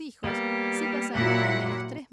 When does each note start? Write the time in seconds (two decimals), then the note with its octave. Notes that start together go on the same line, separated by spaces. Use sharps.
0.24 G3 A#3 B3
1.15 A#2 F#3 A#3 E4 G4 E5 F#5